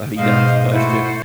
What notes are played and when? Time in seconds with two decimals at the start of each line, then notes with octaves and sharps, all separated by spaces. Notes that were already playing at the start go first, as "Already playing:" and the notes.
0.18 G#2 B2 C5 D#5 F5
0.71 A3 E4 F#4 C5